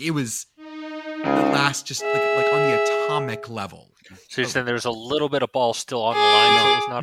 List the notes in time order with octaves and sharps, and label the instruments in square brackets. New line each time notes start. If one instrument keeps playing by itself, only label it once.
[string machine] D#4
[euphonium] C#2 [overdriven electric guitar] C#3
[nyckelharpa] G#4 E5
[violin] G#4 D6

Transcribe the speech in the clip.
it was the last just like like on the atomic level. So you're saying there's a little bit of ball still on the line, so it was not